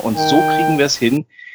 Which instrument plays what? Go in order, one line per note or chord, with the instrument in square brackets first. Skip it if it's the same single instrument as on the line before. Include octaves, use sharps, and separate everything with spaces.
[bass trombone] D#3 [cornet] G5